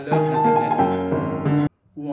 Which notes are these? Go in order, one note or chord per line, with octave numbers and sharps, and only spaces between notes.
D#3 G#5
A5
A#3
G#5
G#5
F#2 G5
G#1
D3